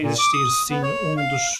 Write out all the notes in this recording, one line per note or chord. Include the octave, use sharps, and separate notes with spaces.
A#2
D6
D#6
B3
C#5
F5